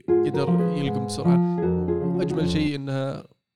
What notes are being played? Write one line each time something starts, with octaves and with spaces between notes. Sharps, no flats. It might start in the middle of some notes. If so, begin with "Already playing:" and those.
G#2 F4 G#4
F#4 A#4
F3
A#4
G#4 B4
G#2
F3
G#4
F2 F#4 A#4
F4 G#4
C#3 F3
F#4
G#4
D#4 F#4
F2 C#4 F4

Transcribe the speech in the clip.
قدر يلقط بسرعة. وأجمل شيء إنه